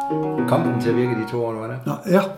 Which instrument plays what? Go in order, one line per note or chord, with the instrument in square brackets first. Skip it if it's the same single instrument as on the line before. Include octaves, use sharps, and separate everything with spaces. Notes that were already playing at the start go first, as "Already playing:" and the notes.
Already playing: [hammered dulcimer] C#4
[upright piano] D#3
[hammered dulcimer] F#3
[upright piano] B2
[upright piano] B2 [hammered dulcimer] F#3
[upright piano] B2
[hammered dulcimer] A#4